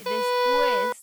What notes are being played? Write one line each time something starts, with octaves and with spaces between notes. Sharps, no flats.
B4